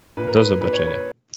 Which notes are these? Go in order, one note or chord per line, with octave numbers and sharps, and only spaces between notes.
A#2 B4
A#4
B4
A#2 B4
C#5
B4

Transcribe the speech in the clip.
Do zobaczenia.